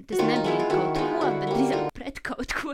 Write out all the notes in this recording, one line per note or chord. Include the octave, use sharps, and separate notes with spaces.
F#4
D#3 D#4 F4
D#4
G#3 B3 E4
F4
D#3 E4 F#4
G#3 B3 D#4 F4
D3 E4 F#4
G3 A#3
D3 D#4 F4